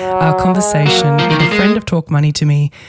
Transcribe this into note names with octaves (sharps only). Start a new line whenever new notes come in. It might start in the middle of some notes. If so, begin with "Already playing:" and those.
Already playing: F#3
G#3
F#3 A#3
F3
D#3
F3
G#3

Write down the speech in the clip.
our conversation with a friend of Talk Money to Me,